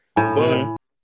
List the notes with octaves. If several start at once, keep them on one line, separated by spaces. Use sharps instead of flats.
A2 G#5 B5